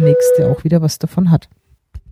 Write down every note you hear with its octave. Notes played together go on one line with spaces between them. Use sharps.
B4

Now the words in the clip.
nächste auch wieder was davon hat.